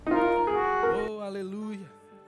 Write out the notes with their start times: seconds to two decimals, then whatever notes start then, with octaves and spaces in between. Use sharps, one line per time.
0.06 D#4
0.11 F4 A#4
0.47 F#4 G#4
0.83 A#4